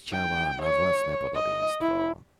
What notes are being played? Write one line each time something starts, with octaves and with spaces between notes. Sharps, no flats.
G5
C#5
D#5
E4